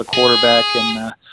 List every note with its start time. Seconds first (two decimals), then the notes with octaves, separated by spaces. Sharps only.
0.13 G#4